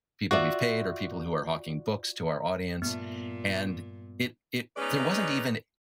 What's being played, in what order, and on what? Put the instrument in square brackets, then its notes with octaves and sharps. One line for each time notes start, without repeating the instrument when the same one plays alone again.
[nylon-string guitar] F4 D5 E5 [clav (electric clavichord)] F#4
[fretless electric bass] G2 A3 [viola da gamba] A#2 [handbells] B3
[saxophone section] G#3 B3 C#4 D#4 B4 D5